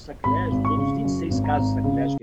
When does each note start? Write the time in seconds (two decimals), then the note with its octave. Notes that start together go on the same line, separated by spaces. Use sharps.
0.24 G#1 B5
0.51 G#1
0.65 C#6
0.77 C#3
1.05 F#2
1.30 G#1
1.44 A#5
1.58 G#1
1.84 C#3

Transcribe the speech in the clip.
de sacrilégio, os outros 26 casos de sacrilégio que